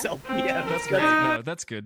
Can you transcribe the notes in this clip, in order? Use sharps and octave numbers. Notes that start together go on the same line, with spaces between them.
C4
A#4
D#4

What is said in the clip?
self PM. That's great. No, that's good.